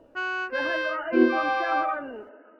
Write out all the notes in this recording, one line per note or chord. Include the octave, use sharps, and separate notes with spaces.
F#4
C5
B3 E4 F#4 C5
G5 D6